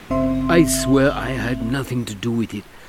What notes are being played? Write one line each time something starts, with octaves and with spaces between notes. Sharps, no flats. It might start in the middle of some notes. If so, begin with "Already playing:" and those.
G1 C#3 C4 E5 C6